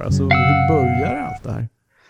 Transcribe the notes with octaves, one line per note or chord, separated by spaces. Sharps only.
F#2 C#3 F#3
F5 F#5 E6